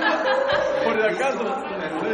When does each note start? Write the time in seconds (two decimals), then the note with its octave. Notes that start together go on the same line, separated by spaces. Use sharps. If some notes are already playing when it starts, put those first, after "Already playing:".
0.25 C5
0.37 C#5
0.50 D5
0.69 C5